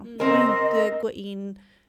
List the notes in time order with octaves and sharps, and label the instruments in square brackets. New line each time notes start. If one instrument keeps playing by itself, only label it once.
[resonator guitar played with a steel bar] C4 A#4 [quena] D#5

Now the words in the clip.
Mm. Och inte gå in